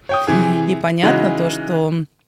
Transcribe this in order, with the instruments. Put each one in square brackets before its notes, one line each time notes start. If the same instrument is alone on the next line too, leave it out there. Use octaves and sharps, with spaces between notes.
[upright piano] C#5 G5 D#6
C3 E3 G#4
C#3 E3 G#3 D#4 F#4